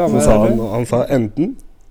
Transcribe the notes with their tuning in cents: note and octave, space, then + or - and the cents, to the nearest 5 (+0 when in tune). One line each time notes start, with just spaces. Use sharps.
A3 -35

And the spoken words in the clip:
Så sa han, han sa enten